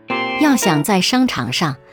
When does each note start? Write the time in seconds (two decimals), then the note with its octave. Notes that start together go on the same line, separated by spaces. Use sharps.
0.10 A#2 C4 G4 C6
0.62 E4 A#4 A#6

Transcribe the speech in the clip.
要想在商场上、